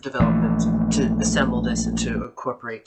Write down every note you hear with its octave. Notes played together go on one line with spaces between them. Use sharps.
A#1 E3 A3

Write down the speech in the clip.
development to assemble this and to incorporate